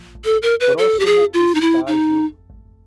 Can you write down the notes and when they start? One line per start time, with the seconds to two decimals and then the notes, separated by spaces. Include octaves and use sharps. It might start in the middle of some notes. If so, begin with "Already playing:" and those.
0.25 A4
0.42 A#4
0.60 B4
0.78 A4
1.00 G4
1.06 G#4
1.34 F4
1.55 D#4
1.61 E4
1.87 D#4